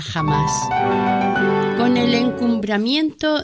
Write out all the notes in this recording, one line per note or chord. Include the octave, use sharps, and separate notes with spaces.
C#2 B2 G3 C#6
A5
B5
A5
A5
F#5
A2 G3 B3 F#4 G5
A5
F#5
G5
D3 G3 B3 F#4 A4 F#6
F#2 D3 A3 C#4 F#4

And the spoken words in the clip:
jamás. Con el encumbramiento